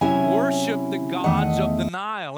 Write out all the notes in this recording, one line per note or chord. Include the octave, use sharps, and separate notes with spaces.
C3 F#3 C#4 E4 E5 G#5
E2 D#3 A3 D#5 F#5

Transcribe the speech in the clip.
worship the gods of the Nile.